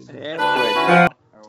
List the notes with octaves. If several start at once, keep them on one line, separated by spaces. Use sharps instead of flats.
D2 D4 B4
B4
C#4 E4 F#4
F3 F#5